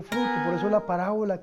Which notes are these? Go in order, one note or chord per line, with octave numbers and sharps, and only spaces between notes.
B3 A#4 G#5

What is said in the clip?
fruto. Por eso la parábola